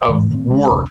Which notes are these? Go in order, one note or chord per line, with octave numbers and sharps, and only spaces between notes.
E2 D#3 E3
D#3 C4
G#3
F1 D2 C3 D4